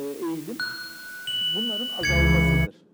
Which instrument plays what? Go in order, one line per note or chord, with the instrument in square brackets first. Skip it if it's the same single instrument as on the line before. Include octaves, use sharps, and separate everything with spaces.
[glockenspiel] F#6
F#7
[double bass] C#2 E3 [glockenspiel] G#6 C#7